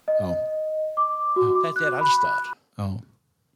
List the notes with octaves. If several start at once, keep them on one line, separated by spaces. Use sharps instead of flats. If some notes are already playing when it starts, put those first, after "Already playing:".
D#5
D6
F#4
D6
F#6
B5